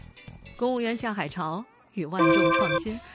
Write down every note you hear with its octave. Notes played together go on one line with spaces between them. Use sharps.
E4 C5 D6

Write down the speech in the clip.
公务员下海潮与万众创新，